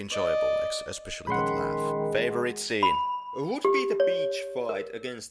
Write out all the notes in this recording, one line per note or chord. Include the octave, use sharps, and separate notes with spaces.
D5 D#5
A#1 D#3 G#3 C#4 F#5 B5 C6
B5
G4
C#5
A#4